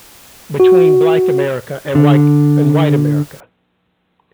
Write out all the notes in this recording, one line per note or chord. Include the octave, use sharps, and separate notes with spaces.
F#4
D3